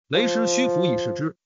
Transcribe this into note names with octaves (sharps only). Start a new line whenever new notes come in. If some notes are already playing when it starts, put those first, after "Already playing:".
F3